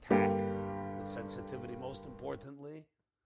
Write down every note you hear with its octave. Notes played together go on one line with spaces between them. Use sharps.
G2 D3 G3 A#3 G4